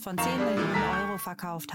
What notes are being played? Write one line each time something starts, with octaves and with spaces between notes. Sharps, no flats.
F2 D#3 F5 A#5 C#6 E7
G3 D4 G#4
A#2 D#3 E3
D2 A4 A#5 B6
C#6 G6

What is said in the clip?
von 10 Millionen Euro verkauft